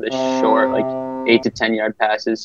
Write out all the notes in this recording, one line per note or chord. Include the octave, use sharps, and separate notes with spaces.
C3
C3